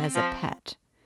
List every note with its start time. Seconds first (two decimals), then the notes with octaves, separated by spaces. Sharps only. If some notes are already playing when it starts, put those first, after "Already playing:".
Already playing: C4
0.15 F3